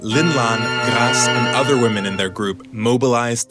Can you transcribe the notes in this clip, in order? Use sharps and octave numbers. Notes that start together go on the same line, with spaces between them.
B2 A4 F6